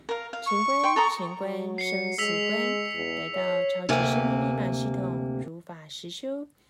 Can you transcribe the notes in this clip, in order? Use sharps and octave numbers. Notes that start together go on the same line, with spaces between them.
A#4 F5
F5
C#6
G5 C6
A4 A#5 D#6
F#3
C7 C#7
G#3 E6 B6 F7
E2
C#5
D2 C3 A#3 G#5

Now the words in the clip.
情关、钱关、生死关，来到超级生命密码系统，如法实修，